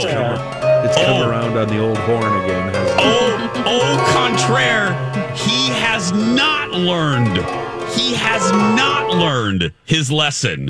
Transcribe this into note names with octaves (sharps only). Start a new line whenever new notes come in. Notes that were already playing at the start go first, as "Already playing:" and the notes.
Already playing: C#5
C3
F#3 A3
F5
C3 D#5
F#3 A3
C3
F#3 A3
A#2
F#3 A3
A#2 C#5
F#3 A3
A#2 C5
A#4
F#3 A3 C5
A#2
F#3 A3
C3 A#4
F4
F#4
D#3 A3
F4
C3 F#4
D#3 A3
C3
D#3 A3
C3 F#4
D#3 A3
A2
F3 A3
A2
F3 A3
A2
C#4
F3 A3 C#4
A#3
F#4
A2 F4
F3 A3
A#2
A4
F#3 A3 C5
A#4
F#4
A#2 A4
F#3 A3
A#2